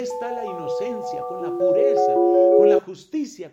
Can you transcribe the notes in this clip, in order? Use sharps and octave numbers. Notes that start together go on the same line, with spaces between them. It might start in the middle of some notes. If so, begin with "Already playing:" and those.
Already playing: B4
A5
F#5
D6
B4
A5
F#5
D6
F4
C#5
G#4
F#5
F4
C#5
G#4